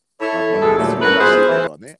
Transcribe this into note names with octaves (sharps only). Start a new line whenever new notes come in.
E4 A4 C#5
D#2 B2 G#3 G#4 A4
A#2 D3 F#3 G3 A3
C#4 F#4 A#4 B4
B3 E4 F4 G#4 B4 C5
E3